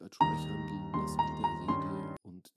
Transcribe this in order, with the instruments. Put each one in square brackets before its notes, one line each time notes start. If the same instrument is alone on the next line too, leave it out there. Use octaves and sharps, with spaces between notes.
[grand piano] D#2 D#3 G3 [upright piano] A#5
[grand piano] D#2 D#3 G3 [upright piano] C6
[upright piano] A#5
A#5
[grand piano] G2 D#3 G3 C#4 [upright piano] C6